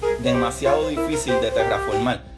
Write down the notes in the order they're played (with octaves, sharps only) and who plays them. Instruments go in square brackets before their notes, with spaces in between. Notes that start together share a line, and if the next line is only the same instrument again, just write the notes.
[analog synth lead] G#4 [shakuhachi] A#4
[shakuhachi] C#5
[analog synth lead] G4 [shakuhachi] C5
[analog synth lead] F4 [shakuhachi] C#5
[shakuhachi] C5
[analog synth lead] E4 [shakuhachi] A#4
[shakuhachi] A#4
[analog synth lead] G4 [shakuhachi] C5
[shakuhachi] C5
[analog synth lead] G4 [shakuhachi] A#4
[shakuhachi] G4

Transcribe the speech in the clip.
demasiado difícil de terraformar.